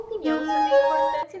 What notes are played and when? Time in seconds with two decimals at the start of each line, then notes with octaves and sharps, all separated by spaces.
0.23 D#4
0.47 G#5
0.70 C#5
0.82 A#5